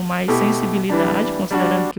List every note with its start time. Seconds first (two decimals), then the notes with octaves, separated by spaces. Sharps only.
0.28 B2 A3 E4 G4
0.90 E3 G3 D4
1.51 G3 D4 F#4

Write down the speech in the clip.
mais sensibilidade, considerando que